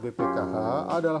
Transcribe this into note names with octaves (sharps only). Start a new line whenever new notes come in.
F#2 C#4 F4 G4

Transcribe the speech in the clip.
BPKH adalah